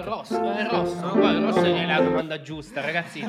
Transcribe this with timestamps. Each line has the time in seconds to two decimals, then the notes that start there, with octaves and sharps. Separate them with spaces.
0.30 A3 F4 A4
0.72 F3
1.14 A3 D4 G4
1.56 F3
1.98 C4 A4